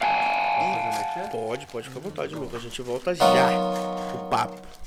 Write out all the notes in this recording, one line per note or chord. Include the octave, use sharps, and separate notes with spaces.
F5 F#5 G#5 A5
D#3 F#3 B3 F4